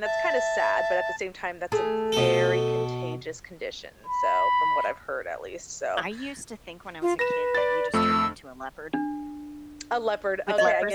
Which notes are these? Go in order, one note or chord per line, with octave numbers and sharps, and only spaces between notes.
E5 A5
A3 G#4
B2 A4
B5
F4
B4 A#6 E7
D5 A6
F2 A3 E6
D4
D#5